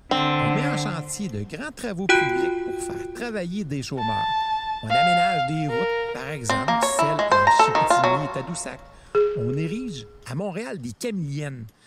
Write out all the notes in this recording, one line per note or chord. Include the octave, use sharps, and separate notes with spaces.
D3 C4
F4 F#4 G5 F#6 D7
A5
F5
A#4
C4
A#3
C#5
E4
G#3
C5
A#5
A4
D#3
F4
F#3
G#4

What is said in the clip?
On met en chantier de grands travaux publics pour faire travailler des chômeurs. On aménage des routes, par exemple celle entre Chicoutimi et Tadoussac. On érige à Montréal des camiliennes,